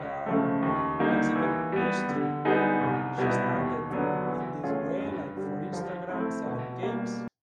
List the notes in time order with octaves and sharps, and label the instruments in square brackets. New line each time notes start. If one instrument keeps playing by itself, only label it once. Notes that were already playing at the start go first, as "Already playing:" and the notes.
Already playing: [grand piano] C#2
C#3 F3 A3
D#2
D3 G3 A#3 D#4
E3
G3 B3
D3
G3 B3 D#4 G#4
C2
B2 G3 B3 E4
D#2
D3 F#3 B3 D4
E3
A3 C#4 F4 G#4
G2
D3 G3
F3
A3 C4 E4
B2
G3 A#3